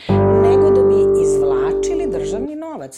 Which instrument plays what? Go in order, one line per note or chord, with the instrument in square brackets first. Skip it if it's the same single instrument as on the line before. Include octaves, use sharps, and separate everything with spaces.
[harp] G1 G2 G3 D#7